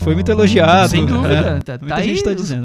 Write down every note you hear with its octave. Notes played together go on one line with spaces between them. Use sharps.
F2
G2
G2
A#2
G2
F2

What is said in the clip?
Foi muito elogiado. Sem dúvida. É, Tá, muita tá gente aí tá dizendo.